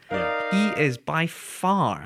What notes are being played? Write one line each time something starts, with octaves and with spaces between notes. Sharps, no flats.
D#4 A#4 D5 F5